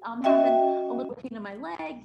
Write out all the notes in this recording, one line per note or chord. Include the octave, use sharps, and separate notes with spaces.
C#4 F#4 D#5 E5 G5